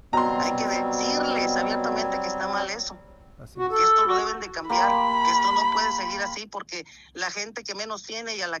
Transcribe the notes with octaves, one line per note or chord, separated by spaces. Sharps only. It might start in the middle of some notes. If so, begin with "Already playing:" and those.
B2 F#3 G3 C4 A#5 C6
F#4
A4
F#4
A#3 G4 B5 C6